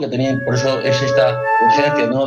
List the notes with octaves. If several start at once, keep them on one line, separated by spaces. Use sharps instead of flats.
C#5
A4
C#5
A4
A5
D4